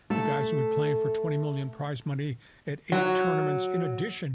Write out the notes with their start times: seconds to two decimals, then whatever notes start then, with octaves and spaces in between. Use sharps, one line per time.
0.10 A3 A4
2.92 F#3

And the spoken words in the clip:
The guys will be playing for 20 million prize money at eight tournaments in addition